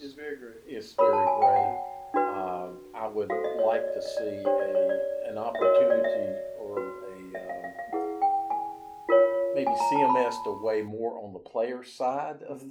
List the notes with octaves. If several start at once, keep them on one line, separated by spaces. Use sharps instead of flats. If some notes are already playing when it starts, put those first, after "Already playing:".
F#4 A#4 C#5 B5
A5
G#5
G5
F#5
D4 F#4 B4
F#4 A4 C5 F5
D#5
C#5
D5
D#5
D#5
D5
D4 G4 C5 C#5
D5
C#5
D5
E5
F#4 A#4 C#5 D#5
C#5
D5
E5
F#4 B4
E5
F5
F5
F5
E4 G#4 B4 F#5
G5
G#5
F4 A#4 C#5
G#5
A#5
A5
B5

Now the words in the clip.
It's very great. It's very great. Uh, I would like to see a an opportunity or a um, maybe CMS to weigh more on the player side of mm-hmm.